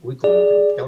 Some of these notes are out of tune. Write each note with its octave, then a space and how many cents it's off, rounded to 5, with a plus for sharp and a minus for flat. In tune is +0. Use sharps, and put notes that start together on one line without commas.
G#4 +0 D5 +0